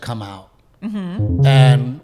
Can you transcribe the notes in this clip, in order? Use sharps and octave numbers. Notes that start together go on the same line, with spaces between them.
G#2
F2
C#3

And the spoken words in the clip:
come out, mm-hmm. and